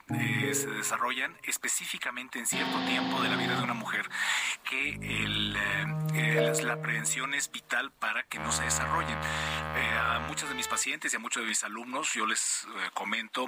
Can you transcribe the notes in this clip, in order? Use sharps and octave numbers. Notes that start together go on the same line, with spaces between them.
A#2 C#3 A#3 D#4 F5 G#5
C#4 G#4 A4 C5
C6
C3 F#3
G#1
D#3
A#4 D5 E5
D#2
A4